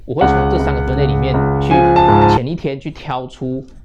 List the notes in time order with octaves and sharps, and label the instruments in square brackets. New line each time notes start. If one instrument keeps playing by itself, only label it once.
[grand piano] C#2 F#5
C#2
C#3
C#2
F3 G#5
A5
G#2
A5